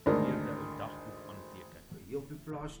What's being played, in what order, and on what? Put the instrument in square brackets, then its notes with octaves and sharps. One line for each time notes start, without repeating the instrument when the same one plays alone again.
[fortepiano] G#1 D2 G#3 D4 A#4